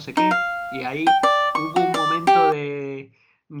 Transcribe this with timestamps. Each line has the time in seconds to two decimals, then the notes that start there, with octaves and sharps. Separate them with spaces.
0.17 D#4
0.31 F5
1.07 G5
1.23 D5
1.55 C#6
1.76 F#4
1.94 D5
2.27 G4